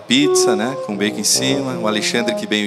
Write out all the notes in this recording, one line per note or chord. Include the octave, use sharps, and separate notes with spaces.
F#4
C5
B1
C2
F3
G#3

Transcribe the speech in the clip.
pizza, né? Com bacon em cima. O Alexandre que bem